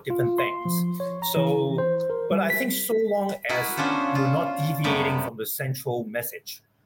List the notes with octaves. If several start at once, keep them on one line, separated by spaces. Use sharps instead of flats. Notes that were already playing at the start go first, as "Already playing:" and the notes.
F4
C6
F3
C#5
A#5
E3
C5
A#4
G3
B6
E4 F#4 G#4 A#4 B4
B3 C#4 D4 F4 C5 C#5
F4
F#2 C3 G3 A3 B3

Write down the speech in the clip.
different things. So, but I think so long as you're not deviating from the central message,